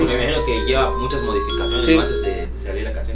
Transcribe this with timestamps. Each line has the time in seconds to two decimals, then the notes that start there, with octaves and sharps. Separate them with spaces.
0.08 B4
0.22 A#4
0.36 B5
0.56 G4
0.86 C6
1.10 G#4
1.26 C#6
1.50 F4
1.72 F4
1.99 G#4
2.24 F5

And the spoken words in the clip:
porque me imagino que lleva muchas modificaciones Sí. ¿no? antes de, de salir la canción.